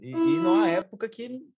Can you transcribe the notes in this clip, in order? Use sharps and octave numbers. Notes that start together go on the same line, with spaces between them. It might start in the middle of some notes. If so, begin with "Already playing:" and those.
E4
E4